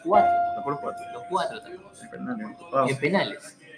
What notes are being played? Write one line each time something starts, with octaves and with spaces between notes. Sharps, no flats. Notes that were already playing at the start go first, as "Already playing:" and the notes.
F5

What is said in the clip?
Cuatro. también. Sacó los cuatro. Los cuatro también. Wow. En penales.